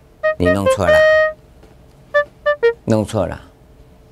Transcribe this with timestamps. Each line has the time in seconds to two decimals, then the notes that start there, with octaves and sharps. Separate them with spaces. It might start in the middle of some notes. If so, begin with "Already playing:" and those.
0.24 D#5
0.45 D#5
0.66 C5
0.87 D#5
2.14 D5
2.46 D5
2.63 A#4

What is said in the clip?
你弄错了。弄错了，